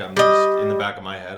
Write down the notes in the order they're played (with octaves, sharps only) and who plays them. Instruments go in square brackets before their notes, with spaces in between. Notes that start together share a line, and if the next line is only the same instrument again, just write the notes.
[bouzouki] G3 D#5